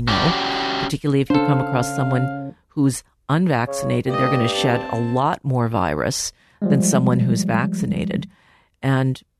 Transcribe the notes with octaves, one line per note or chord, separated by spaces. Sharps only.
C#4 F#4 G4 D5
C#3 C#4 D4 A4 C5 F5
C#3 C#5
G2 A3 G4 D#5
C4 A5
F3 G3 G#3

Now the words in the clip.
know. Particularly if you come across someone who's unvaccinated, they're going to shed a lot more virus than someone who's vaccinated. And